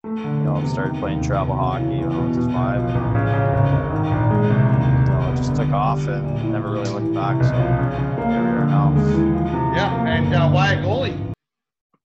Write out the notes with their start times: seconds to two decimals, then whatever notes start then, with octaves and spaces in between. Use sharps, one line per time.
0.04 A3
0.24 D3
0.43 E2
0.62 C3
0.82 D#3
1.02 D#2
1.21 C2
1.40 B2
1.60 C#3
1.79 E3
1.98 E2
2.17 B2
2.37 B2
2.56 B1
2.76 F3
2.95 A1
3.15 C#3
3.34 C#3
3.53 G#1
3.72 G#1
3.92 D#3
4.11 A#1
4.31 G#3
4.50 C2
4.70 D#2
4.89 F1
5.08 G3
5.27 B3
5.47 D3
5.66 D3
5.86 G3
6.05 A#2
6.24 A#1
6.43 A2
6.63 G3
6.82 G3
7.02 E3
7.21 C2
7.40 B1
7.59 F3
7.78 C#3
7.98 C#3
8.18 A#3
8.37 F3
8.56 D3
8.76 D#2
8.96 G#3
9.14 E3
9.34 F3
9.53 C3
9.73 F2
9.92 A#3
10.12 G1
10.30 D3
10.50 G#1
10.69 G2
10.89 F3
11.09 A1